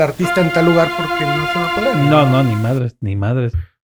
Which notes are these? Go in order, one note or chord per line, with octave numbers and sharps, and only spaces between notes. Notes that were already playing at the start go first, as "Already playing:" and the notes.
F4 F5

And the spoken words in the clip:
artista en tal lugar porque no se va a poder. No, no, ni madres, ni madres.